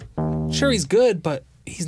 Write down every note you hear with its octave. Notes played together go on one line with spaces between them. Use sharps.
D#2